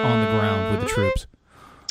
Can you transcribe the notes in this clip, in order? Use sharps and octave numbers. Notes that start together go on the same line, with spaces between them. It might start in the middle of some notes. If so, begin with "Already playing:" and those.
Already playing: A3
B3
A4
B4
C5